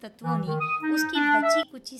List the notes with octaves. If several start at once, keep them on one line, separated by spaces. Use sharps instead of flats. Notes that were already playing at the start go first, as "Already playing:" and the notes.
E3
D#3
D#6
D#4
D4
E5